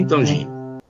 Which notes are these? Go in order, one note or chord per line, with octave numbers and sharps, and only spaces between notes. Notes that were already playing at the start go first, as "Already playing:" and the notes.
Already playing: C3
D3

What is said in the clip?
intangível.